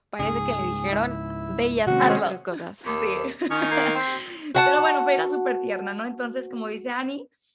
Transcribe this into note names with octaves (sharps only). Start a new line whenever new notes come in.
C#2 G#2 C#3 G#4
E4
C3 D#3 G#3 A#3 C4 C#4 F#4
D#2
D#3 C#4 D#4
A#3
C4
F#4 F#5 A5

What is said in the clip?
Parece que le dijeron, ve y haz estas Hazlo. tres cosas. Sí. Pero bueno, Feira súper tierna, ¿no? Entonces, como dice Annie,